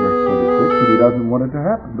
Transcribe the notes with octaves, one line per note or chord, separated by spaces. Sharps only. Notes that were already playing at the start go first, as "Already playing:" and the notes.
Already playing: B3 G#4
G4
G#4
A4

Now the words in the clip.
verse 26, and he doesn't want it to happen.